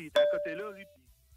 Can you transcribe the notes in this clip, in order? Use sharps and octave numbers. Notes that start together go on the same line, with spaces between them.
D5